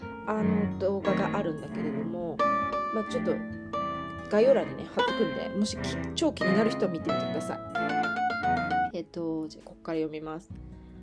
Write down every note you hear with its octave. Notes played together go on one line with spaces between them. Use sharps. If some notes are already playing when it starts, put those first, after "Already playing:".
Already playing: A#4
F#2 D#3 F#3
D#2 D#3 F#3 A3 C4 C#5
D2 C3 F3
B2 G#3 C#4 D5
D5
A2 F3 A3 D4 G4
C3 E3 G3 D5
E3 G#3 C4 D#4 G#4
B4
F#3 A3 C4 C5
E2 C3 E3 G3
C#3 E3 G#3 C4 F4 D#5
B2 F#3 B3 E5
E3 A3 D4 F4 A4 F5
F#5
F5
F#5
F5
E2 C#3 F#3 B3 D#4 F#5
F5
F#5